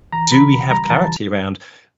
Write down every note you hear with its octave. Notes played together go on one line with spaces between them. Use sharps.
E3 A#5
C#3 B5
D#2
G3 A#5
E3 A5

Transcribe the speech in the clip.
do we have clarity around